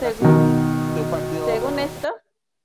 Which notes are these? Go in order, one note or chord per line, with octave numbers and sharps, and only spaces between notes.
B2 D#3